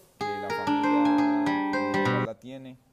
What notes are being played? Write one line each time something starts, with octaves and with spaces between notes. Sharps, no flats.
G#4
A#4
D4
C5
G#5
G#4
G3
C5
G3
B2